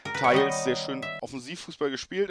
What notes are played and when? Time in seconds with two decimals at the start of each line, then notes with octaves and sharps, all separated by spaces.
0.05 A#4
0.14 B4
0.24 C#5
0.32 D#3 G3 B3 D#4 D#5
1.02 E5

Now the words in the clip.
teils sehr schön Offensivfußball gespielt.